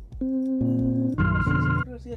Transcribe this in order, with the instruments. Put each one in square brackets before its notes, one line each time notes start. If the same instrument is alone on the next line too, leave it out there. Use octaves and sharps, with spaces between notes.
[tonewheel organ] C4
[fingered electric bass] A#2
[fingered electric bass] A#1 F#2 D#3 [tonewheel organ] C6 F6
[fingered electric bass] F2 B2 D3